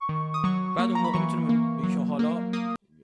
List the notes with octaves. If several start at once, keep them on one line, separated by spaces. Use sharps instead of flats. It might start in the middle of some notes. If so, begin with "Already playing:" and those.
Already playing: C#6
D#3
D#6
F#3 C#6
A#3
A#5
B5
E3 C#6
A#3
F#3
A#3
A#3 D#6